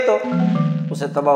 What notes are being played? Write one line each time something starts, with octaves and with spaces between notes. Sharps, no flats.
B3
F3
G#3
A#3
D#3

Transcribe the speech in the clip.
تو اسے تباہ